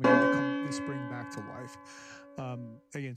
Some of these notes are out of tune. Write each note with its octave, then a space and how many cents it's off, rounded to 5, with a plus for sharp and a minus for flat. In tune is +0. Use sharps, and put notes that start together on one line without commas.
C#4 +35 C5 -45